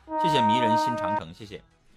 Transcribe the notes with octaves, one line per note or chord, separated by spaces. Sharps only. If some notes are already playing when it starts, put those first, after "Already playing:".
D#4
D#4